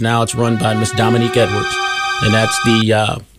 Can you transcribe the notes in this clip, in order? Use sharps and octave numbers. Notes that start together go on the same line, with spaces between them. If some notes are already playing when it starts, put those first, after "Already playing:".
F#4
G5 D6 D#6 G6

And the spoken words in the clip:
Now it's run by Miss Dominique Edwards, and that's the uh,